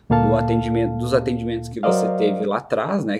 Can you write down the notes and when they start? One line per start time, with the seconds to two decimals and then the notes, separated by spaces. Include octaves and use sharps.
0.10 D2 A#2 A#3 A4 F5 A5
1.83 F#3 A#4 C5 D5 D#5 F5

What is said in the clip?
do atendimento, dos atendimentos que você teve lá atrás, né?